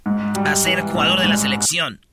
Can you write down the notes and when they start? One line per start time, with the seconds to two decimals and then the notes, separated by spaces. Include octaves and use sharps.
0.06 G#2
0.35 G3
0.65 E3
0.94 A#1
1.24 G#2